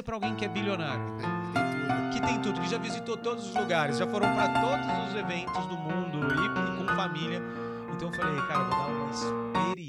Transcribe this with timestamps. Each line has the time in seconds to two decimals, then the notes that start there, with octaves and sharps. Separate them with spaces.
0.23 A2 F#5
0.56 A2
0.90 A2
1.23 F3
1.56 C3 F5
1.89 C3 F#5
2.23 C3 F5 A5
2.57 F3
2.90 A#2 F5
3.22 A#2
3.56 A#2 F#5
3.89 A#2
4.23 C3 F5 A5
4.38 F5 A5
4.55 C3 F5 A5
4.72 F#5
4.89 F#3 F5 A5
5.22 F#3
5.47 C6
5.55 F#3 F#5 A#5
5.89 F#3
6.22 C3 F6
6.30 F#6
6.37 C#6 F6
6.56 F#3
6.88 F3 D#6 F#6
7.22 A#2
7.55 A#2
7.88 F3
8.13 A6
8.22 F#3 D#6 F#6
8.38 C#6 F6
8.55 F#3 C6 D#6
8.71 A5 C6
8.88 A#2
9.21 A#2
9.54 F#3 A#5 C#6